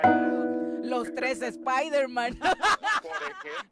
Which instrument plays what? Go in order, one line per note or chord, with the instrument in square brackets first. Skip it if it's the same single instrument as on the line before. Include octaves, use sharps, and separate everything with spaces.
[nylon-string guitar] B3 E4 D5 [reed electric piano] D#4 F#6 [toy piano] F#5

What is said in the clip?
Los tres Spider-Man. Por ejemplo.